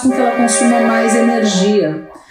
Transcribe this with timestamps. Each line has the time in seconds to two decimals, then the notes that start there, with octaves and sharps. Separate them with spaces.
0.09 G4 C#5 D#5 G5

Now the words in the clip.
com que ela consuma mais energia.